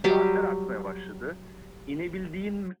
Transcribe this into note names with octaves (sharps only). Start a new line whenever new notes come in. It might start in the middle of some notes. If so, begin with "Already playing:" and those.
F#3 G3 G4